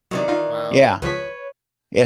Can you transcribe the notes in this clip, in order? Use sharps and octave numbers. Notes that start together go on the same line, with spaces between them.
C3 D#3 E3 F#3 D5
D#4 F4 F5
C#2 F3 B4 C#5 B6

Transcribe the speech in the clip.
Wow. Yeah. Yeah.